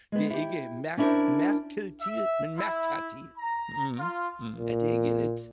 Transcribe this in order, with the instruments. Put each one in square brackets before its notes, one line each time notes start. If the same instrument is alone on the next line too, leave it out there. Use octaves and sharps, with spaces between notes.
[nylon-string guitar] G#3 B3
E4 G4
C#4 D4 E4 G4 A#4 C5
[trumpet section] E5
E4
A#5
F4
[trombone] A#2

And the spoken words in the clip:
det er ikke mærk, mærket til, men mærket til. Mm-hmm. Mm. Er det ikke lidt...